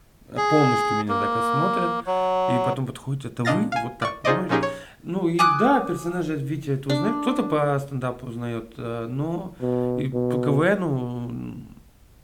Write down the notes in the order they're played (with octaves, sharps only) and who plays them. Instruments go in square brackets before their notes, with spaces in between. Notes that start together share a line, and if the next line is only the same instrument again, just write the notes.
[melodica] G#4
A#3
F#3
[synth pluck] A#2 D4 D#5 F5 A6 A#6
F5 G#5
D5 C#6
D#4 F4 G#4 C5 D5 D#5
A#2 F3 C#4 D#4 G4 G#4
C#5
[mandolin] G#5 D6 D#6 F#6
[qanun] D4
[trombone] B2
B2